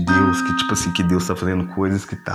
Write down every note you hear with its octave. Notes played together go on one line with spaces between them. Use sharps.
C4 A#5 D#6 G6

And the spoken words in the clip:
Deus, que tipo assim, que Deus está fazendo coisas que está